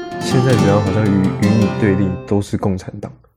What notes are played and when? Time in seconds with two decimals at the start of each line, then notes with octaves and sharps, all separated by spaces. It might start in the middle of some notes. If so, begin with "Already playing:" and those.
Already playing: F4
0.11 D#2
0.21 A4
0.30 F3 G4
0.50 D3 G4
0.59 A4
0.68 D#2
0.86 C3
1.06 F2
1.24 F2
1.42 G3 C5
1.61 C3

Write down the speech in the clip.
现在只要好像与与你对立，都是共产党。”